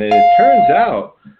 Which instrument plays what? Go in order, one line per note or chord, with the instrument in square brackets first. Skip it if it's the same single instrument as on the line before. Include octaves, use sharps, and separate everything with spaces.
[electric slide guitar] F5